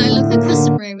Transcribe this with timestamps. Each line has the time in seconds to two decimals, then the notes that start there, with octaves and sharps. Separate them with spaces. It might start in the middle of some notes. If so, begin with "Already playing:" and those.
Already playing: A2 D3 A3
0.12 A2
0.31 A#3
0.49 D3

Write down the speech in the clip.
I look across the room,